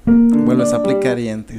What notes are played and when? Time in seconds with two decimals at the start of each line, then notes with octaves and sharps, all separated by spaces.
0.07 A#3 A#4
0.33 D3
0.59 D4
0.84 G3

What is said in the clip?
Vuelves a aplicar y entras.